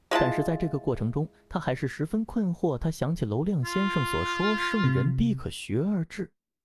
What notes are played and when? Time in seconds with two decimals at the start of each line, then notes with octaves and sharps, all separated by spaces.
0.11 G#3 E4 F4 A5
3.65 F4
4.84 C3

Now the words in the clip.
但是在这个过程中，他还是十分困惑。他想起楼亮先生所说“圣人必可学而治”，